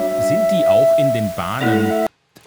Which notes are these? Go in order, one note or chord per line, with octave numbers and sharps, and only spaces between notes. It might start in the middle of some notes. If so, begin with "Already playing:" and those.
Already playing: G3 D4 F#4 C#5 E5
A3 E4 A4 D5 F#5
F#5
E5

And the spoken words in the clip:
sind die auch in den Bahnen